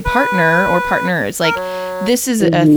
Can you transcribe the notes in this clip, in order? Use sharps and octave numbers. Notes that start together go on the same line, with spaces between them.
B4
A#4
F#3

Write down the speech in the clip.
partner or partners. Like, this is a mm-hmm.